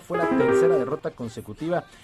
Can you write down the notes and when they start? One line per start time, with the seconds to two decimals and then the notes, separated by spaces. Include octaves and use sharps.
0.14 G#4
0.23 E4
0.31 C4
0.40 A#4
0.48 G4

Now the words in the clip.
Fue la tercera derrota consecutiva